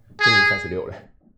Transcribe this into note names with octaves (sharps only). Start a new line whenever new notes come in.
G#4